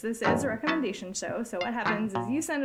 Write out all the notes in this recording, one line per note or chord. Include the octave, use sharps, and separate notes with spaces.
A1 F#2 D#3 A3
F#3 B3 C#4 D#5 A5
F5
E3 F3 A3 F4
A#2